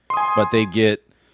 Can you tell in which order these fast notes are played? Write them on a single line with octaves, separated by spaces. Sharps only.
C6 D#6 G#5